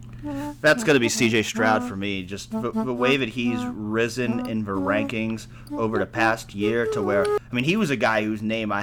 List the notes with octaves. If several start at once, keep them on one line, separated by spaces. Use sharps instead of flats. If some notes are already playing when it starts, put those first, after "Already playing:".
D4
C#4
D4
B3
A3
C#4
D4
A3
A3
B3
A3
A3
B3
B3
A3
B3
D4
C#4
D4
F#4
E4
G#4
A4
G#4
F#4
G#4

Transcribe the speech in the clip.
that's going to be CJ Stroud for me. Just the, the, way that he's risen in the rankings over the past year to where, I mean, he was a guy whose name I